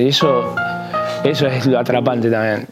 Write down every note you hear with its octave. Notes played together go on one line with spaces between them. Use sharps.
F3 C#5 C#6
A#2
F5 F6
F3
A#2 D#5 D#6
F3
A#2
F3
C#3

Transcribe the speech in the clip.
Y eso, eso es lo atrapante también.